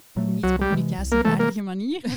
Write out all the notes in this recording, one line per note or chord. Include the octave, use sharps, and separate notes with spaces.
A#2 F#3 A3
C2 F#3
G3
C3 E3 G#3
C2
A#3
C3 E3 G#3 A3
A#3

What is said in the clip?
niet communicatievaardige manier.